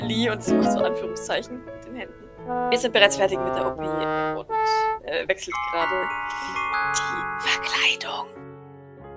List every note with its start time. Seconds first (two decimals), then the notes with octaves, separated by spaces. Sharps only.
0.01 A#1
0.47 F#3 A3 C#4 D#4
0.61 G#3 B3 D#5 F5
0.79 A4 C#5
2.47 B3
2.96 C#3
3.32 C3
3.77 D#3
4.51 A4
5.50 G#5 C6 D6 E6 C7 C#7
5.79 A#5 C#6 F6 F#6 B6 F7
6.10 D#7
6.56 C#6 D6 C7 D#7
6.72 G#5 D#6 E6 F#6 G#6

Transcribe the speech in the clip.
Lee und sie macht so Anführungszeichen mit den Händen. Wir sind bereits fertig mit der OP und äh, wechselt gerade die Verkleidung.